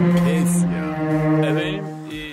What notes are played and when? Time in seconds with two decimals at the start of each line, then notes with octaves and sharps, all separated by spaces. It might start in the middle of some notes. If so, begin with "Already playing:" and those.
Already playing: F3
0.51 D#3